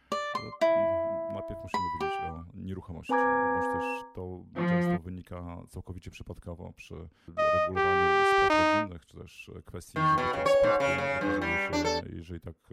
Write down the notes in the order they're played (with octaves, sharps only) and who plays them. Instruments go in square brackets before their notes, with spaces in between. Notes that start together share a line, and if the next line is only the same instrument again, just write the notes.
[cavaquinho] D5
C6
E4
B5
G4
[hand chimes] C4 B4 G#5 A#5 D6 G#6
[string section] F3
[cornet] D#5
G4
D#4
[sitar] D#3
B2
C#3
C#5
G#2
C#3
C#3
G2
G3
D4
A4